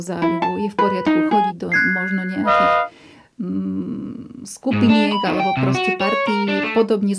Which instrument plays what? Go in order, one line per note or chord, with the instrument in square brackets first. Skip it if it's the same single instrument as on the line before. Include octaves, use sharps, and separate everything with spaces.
[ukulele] E4
A5
B4
D#4
G#4
[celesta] F#6 G#6 C7
[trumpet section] B4 D#5 F5
[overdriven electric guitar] G#2
D4
B5
D#3
G5
C3
F#4
C#5
A#4
D4
A3